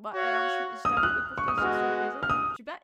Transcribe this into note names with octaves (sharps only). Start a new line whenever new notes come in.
F#4 C#5 F5
D#6
F6
F#6
C#6
D#6
G#3 B3 F#4 F6
F6
D#6